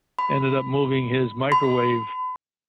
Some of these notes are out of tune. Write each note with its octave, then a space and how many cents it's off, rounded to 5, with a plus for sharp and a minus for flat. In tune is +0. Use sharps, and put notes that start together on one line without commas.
B5 +20
B5 +40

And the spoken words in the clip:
ended up moving his microwave